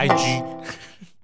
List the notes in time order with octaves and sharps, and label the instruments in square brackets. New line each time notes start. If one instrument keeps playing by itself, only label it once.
[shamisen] E3 C4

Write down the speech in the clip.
IG